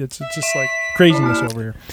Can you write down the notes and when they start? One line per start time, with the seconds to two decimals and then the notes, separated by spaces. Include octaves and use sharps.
0.21 E5
0.41 E5 B6 E7
1.10 E4 D5 A5
1.23 A#3 F6